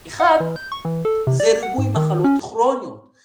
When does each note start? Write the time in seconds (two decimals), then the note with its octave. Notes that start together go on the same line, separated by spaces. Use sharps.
0.20 F#5
0.40 E3
0.56 G6
0.72 C#6
0.85 E3
1.05 A4
1.27 C3
1.40 D5
1.63 F#5
1.78 G#2
1.96 D#3
2.24 C#4